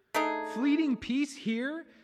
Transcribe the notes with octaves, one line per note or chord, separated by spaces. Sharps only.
A3 D4 D#4 G#4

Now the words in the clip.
Fleeting peace here